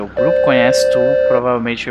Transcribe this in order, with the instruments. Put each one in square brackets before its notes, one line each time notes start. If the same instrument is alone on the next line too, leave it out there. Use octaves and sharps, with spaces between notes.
[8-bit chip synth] C5 D5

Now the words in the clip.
o grupo conhece, tu provavelmente